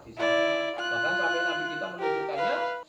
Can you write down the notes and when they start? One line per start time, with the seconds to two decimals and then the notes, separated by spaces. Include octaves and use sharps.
0.17 E4 D5
0.76 F4 F#6
1.98 G4 A#4
2.34 B4 F5